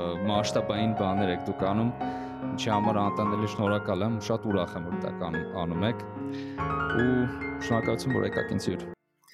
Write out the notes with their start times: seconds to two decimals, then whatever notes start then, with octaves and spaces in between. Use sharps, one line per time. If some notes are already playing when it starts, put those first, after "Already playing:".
Already playing: F#3 C#4
0.15 C5
0.25 C#5
0.34 C2 D#5
0.56 C#5
0.76 C2 F5
0.97 F#5
1.09 F5
1.17 C#4 F#5
1.59 C2
2.01 C3 F#5
2.42 C3
2.72 A#5
2.84 F#3 G#5
3.04 C6
3.17 C6
3.25 G#2 C#6
3.67 G#2 F6
4.09 G#2
4.50 G#2 F#6
4.92 F#3
5.33 A#3 G#6
5.75 G#2
6.16 C#3
6.58 D#2 C#6
6.70 D#6
6.80 F6
6.90 F#6
6.99 C#3 G#6
7.41 C#3 C7
7.61 A#6
7.72 A#6
7.83 F3 C7
8.10 A#6
8.24 A#3
8.32 A#6
8.38 G#6
8.66 F3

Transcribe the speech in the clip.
մասշտաբային բաներ եք դուք անում ինչի համար անտանելի շնորհակալ եմ ու շատ ուրախ եմ որ դա անում անում եք ու շնորհակալություն որ եկաք ինձ հյուր